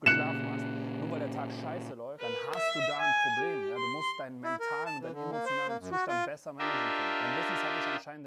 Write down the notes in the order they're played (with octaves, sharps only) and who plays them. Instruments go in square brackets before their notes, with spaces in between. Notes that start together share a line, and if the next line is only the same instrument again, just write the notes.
[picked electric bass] A#2 C#3 [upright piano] F#6 C#7 E7
[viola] A#4 B4
E5
G#5
G4
C6
[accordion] E4
A#4
A5
E3
D3
A#3
C5
A#3
F#2
F#4
F4
[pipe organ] D4 F4 G4 A#4 D#5 E5